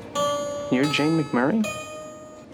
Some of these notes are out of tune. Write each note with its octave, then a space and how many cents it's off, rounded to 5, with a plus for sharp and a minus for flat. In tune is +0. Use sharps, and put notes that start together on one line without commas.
D4 -25
A4 -45
D#5 -15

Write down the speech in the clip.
You're Jane McMurray?